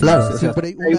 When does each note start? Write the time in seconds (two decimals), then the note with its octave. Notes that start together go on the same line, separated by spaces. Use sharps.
0.02 F6
0.10 E5
0.17 D5